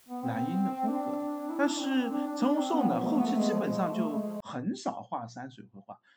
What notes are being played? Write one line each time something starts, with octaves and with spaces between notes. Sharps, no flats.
B3
C4
D4
E4
D4
C4
C4
D4
D4
D4
C4
B3
F3
A3
B3
A3
G#3
F3
G#3
A3
A3
G#3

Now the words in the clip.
蓝荫的风格的。但是陈洪寿呢，后期基本上就很少画山水绘画。